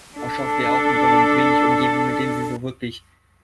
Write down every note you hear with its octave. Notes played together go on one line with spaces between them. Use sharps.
D4 A4